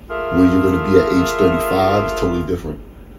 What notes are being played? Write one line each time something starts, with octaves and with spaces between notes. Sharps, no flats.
A3 F4 G#4 A#4 E5